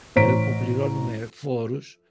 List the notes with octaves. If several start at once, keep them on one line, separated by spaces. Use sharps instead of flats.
A1 C5 C#5 A#5 B6 D7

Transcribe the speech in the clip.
ε, που πληρώνουμε φόρους,